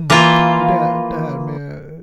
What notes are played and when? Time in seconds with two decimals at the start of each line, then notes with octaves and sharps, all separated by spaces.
0.10 E3 A#3 F4